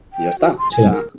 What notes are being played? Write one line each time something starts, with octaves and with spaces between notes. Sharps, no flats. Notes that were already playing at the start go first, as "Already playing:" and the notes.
G5
F#4
C6
G#5
A#4